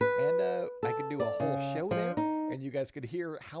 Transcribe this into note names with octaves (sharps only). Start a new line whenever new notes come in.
B4
A4
D5
C#3
F3
D#4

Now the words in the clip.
and uh, I could do a whole show there and you guys could hear how